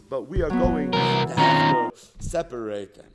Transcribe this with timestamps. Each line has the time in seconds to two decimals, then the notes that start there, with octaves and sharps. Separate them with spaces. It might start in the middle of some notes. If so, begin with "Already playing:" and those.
0.50 F#3 B3
0.93 C2 E3 A#4
1.37 D#3 C4 C#4 D#4 F4 A#5